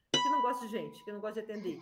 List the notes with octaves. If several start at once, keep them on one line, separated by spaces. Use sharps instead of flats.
B5